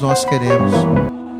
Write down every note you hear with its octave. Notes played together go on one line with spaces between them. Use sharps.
C5 F#5
B5
G4 C#5
G2
E3 A#3 B4
C#2 G#2 B4